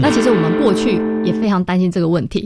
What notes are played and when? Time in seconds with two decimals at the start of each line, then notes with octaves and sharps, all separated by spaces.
0.05 A3 D#4 G4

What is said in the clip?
那其实我们过去也非常担心这个问题。